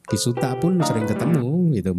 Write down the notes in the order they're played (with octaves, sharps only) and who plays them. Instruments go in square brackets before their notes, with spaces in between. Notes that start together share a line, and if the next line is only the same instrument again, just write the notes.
[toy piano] A4 C5 B5
[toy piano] F4 B4 [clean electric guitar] G4
[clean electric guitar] D2 A2 [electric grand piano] D4 F5 A#5 [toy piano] D#5 D#6
[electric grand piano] B4
A#2 G3